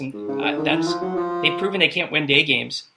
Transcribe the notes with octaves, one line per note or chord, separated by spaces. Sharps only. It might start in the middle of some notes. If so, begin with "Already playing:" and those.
G#2
C#3
D3
D#3
E3
F3
F#3
F3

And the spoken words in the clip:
And that's they've proven they can't win day games.